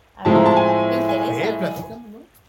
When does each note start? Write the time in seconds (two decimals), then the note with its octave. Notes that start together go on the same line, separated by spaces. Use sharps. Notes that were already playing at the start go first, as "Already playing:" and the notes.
0.25 A2 F3 G#3 C4 E4 A5
0.35 A#5
0.46 A5
0.56 G#5
1.09 G#5